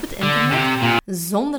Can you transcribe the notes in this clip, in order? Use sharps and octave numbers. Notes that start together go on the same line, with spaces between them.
D3
C3
A#2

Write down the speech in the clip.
het internet zonder